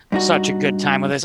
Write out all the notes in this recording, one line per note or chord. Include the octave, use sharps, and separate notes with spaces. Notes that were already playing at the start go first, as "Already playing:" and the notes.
G2 D#4 F#4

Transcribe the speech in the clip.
such a good time with this.